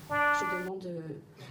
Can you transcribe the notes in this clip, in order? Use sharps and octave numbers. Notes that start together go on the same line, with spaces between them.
D4